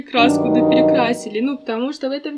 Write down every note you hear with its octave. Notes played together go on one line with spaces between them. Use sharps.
G2 D#3 F#3 D4
D#4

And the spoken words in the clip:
краску да перекрасили. Ну, потому что в этом